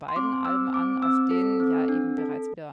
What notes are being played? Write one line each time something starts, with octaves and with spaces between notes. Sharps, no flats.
C6
C4 D6
C4 E6
C4 D6
C4 E6
A4
C4
D4
A4